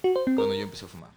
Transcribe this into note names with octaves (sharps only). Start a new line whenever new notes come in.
F#4
C5
C4
A#4